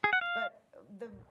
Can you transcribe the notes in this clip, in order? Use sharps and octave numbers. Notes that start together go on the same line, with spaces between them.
G#4
F#5
F5